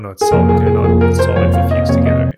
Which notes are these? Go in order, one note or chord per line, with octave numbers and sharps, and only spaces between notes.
G#4
F2 C3 F3 A#3 A#4
G#4
G#4
F2 C3 F3 A#3 G#4
A#4
C5
F2 C3 F3 A#3 C#5
F5
D#5
F2 C3 F3 A#3 C#5
D#5